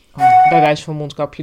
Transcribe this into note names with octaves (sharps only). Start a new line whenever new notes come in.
F#5